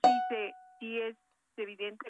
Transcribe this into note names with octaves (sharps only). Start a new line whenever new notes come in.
F#5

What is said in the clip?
sí se sí es evidente